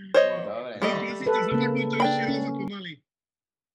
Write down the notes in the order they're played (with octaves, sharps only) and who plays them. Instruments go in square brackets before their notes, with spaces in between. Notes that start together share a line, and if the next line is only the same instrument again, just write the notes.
[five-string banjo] C5 C#5 D#5
G3 A3 D#5
[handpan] A4 B4
C#3 A#3
[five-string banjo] D4 G5 B5
[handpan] C#4